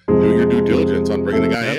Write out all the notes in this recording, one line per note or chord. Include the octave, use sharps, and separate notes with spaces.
F2 C3 F3 G#3 G#4
F2 C3 F3
C3 F3 A3 A4